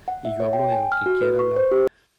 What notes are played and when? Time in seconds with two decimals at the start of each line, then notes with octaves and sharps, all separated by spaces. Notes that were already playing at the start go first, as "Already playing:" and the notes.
0.08 F#5
0.25 E5
0.40 C#5
0.53 G5
0.72 G#5
0.92 F6
1.06 F#4
1.22 B4
1.39 C#6
1.56 C5
1.71 G4